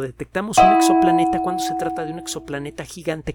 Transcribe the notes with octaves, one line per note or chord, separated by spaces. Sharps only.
E4 D#5 F#5